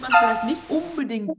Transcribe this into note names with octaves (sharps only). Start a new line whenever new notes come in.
F5 A5 D#6 F6 E7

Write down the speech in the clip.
man vielleicht nicht unbedingt